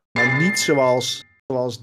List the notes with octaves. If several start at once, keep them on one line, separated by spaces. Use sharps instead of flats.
A6 C7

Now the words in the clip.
Maar niet zoals, zoals